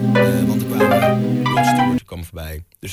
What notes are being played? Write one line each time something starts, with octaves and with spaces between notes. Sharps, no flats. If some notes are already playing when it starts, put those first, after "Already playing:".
Already playing: B2 G#3 C4 G4
B4 D5
G#4 C5
D5 F5
D#5 G5
C3 D#3 B3
B5 D6
F5 G#5
F5 G#5
G5 B5